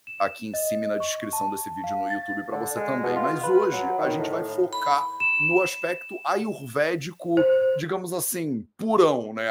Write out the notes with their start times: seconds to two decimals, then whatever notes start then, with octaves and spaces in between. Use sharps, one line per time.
0.07 E7
0.54 D#5
1.00 C#6
1.33 A5
1.84 F5
2.10 A6
2.52 D3
2.76 G#3
3.03 B2
3.16 F4
3.44 B4
3.72 F#3
3.98 D#3
4.19 A2
4.73 B5
5.20 E7
7.37 C5